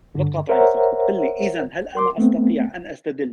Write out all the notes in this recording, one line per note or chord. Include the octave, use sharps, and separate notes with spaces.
G2 D3
A#4 C5 C#5 E5 F#5 A#5
A#4 C6 D6
A3 B3 C4